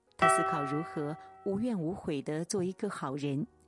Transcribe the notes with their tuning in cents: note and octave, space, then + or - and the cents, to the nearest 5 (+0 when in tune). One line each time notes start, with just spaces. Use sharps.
G4 -40 E5 +0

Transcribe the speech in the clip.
他思考如何无怨无悔的做一个好人，